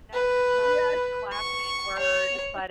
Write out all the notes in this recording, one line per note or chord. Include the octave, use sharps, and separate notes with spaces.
B4
C#6
C#5